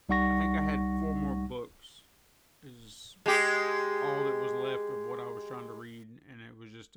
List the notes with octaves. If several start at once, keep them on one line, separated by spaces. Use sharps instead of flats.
C2 G3 D#4 F#5 C#6 A#6
G#3 G4